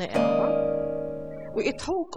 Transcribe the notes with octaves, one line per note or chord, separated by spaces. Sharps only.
D#3 G#3 A#3 C#4 D5 D#5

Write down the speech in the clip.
är va och jag tog